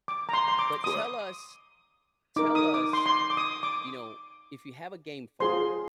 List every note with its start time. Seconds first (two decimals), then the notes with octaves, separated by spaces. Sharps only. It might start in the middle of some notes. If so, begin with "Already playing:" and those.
0.08 D6
0.29 A#5
0.33 C6
0.48 C6
0.59 D6
0.84 D#6
2.36 D#4 A#4 D6
2.55 D#6
2.74 D6
2.93 C6
3.06 C6
3.12 D6
3.30 D6
3.37 D#6
3.63 D6
5.40 F4 G#4 C5 C6